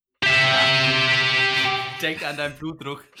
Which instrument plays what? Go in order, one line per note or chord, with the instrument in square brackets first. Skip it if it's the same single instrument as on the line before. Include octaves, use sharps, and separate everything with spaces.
[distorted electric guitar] G4 E5